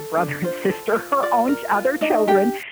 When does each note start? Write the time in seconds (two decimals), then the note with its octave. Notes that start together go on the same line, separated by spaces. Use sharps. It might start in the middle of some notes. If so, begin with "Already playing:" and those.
Already playing: A4
0.17 D4
0.44 F4 C5
0.70 A4
0.96 F4
1.23 F4 D5
1.49 A#4
1.75 F4
2.01 D4 D#4 D#5
2.28 D4 G4 G5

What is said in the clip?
brother and sister her own other children